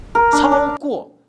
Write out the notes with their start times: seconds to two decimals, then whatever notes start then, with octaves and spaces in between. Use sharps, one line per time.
0.15 A#4
0.33 D4
0.52 D4